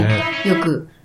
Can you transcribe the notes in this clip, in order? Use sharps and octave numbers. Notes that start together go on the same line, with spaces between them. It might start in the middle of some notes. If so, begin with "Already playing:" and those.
D#4
E4
C#4
E4